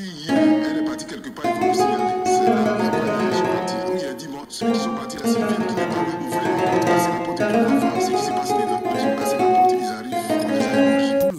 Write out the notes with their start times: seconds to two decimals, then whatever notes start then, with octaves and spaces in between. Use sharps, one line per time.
0.29 C#4
0.36 D#4
1.44 F4
1.61 F#4
1.79 G#4
1.99 F#4
2.26 F#4
2.47 A#3
2.52 G#3
2.66 G#3
2.79 F#3
2.93 D#3
3.07 G#3
3.19 F#3
3.32 F3
3.44 F#3
4.61 A#3
4.70 C4
5.24 A#3
5.35 A#3
5.41 G#3
5.60 F#3
5.77 F3
5.90 D#3
5.96 F3
6.32 F3
6.45 F#3
6.58 F#3
6.67 D#3
6.72 F3
6.87 F3
7.40 G#3
7.53 A#3
7.68 C#4
7.82 F4
7.95 F#4
8.13 G#4
8.31 F#4
8.50 G#4
8.67 F#4
8.85 F4
8.94 C4
9.03 C#4
9.21 G#4
9.39 F#4
10.12 F4
10.30 D#4
10.48 C#4
10.60 C4
10.73 C#4